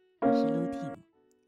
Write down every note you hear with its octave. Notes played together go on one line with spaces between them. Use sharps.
A#3 C#4